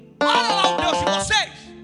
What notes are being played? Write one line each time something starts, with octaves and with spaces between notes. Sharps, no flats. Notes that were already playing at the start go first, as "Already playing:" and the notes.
D4
A#3
F3
F3
D#3
F3
G3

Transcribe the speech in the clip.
ora lá o Deus de vocês